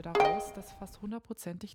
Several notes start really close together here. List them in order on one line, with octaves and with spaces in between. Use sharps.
G#4 G5 D#5